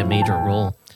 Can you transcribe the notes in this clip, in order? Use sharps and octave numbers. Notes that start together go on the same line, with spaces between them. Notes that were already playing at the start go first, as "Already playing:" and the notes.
Already playing: A2 F3 F5
G5
A5
G5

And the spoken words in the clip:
a major role